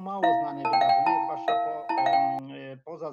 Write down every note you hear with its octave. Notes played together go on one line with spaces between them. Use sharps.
E4 F5
A#4 A5
G5
F5
G5
E4 A5
A#4 F5
E4 A5
G5
F5
G5